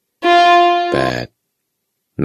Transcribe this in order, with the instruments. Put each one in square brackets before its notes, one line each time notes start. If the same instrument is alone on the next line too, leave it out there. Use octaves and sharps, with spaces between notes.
[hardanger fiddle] F4